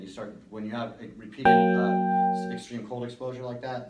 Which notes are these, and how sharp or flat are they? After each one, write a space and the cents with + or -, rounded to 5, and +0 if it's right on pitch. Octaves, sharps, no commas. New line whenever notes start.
F#3 +0 A#3 +0 G5 +10